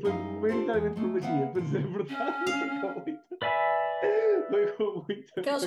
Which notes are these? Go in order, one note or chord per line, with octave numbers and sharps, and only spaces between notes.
F#2 D#4 E4 F5
D4 F4 G4 A4 C5
E2
G#3 A3
A#3 B3 B4 E5 F#5
A#2 D3
C#4
F5
B4 D5 E5 G#5 B5